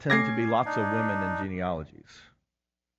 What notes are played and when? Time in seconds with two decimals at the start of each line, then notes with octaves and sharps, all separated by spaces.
0.10 A3 C#4 D6 G#6 A#6 C7
0.65 D4 D#4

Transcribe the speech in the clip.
tend to be lots of women in genealogies.